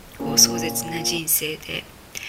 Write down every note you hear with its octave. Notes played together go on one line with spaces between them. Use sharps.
A#2 A#3 C#4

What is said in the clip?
こう壮絶な人生で